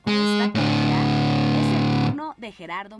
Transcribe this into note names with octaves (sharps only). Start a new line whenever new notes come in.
G#3
A2 D3